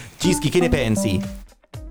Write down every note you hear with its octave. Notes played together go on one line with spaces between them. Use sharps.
D4
B3
G3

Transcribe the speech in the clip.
Cischi, che ne pensi?